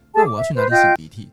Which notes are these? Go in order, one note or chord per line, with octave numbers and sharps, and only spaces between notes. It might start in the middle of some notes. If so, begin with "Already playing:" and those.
G#4 A4 A5
D6
E5
B4 C5
F4 D#5 G5 G6